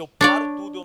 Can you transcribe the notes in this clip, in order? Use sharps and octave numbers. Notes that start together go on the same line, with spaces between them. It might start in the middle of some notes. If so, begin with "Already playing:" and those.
D4 C#5 D5